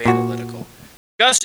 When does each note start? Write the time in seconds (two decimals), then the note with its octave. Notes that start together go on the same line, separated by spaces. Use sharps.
0.06 A#2 F#4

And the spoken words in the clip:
analytical. Gus,